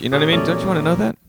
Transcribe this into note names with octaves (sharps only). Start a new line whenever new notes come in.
A#2 C#4 G4 G#4 C#5
E2 F#3 A3 C#4 D5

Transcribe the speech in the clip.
You know what I mean? Don't you want to know that?